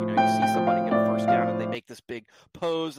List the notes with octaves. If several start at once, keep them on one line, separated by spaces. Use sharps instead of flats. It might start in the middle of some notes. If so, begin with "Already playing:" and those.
Already playing: A2 F3
A2 G5
G5
F3
F5
A2 D5
F3 F5